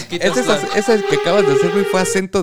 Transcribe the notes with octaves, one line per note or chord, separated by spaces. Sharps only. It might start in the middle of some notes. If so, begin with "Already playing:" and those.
G4
G#4
G#4
A#4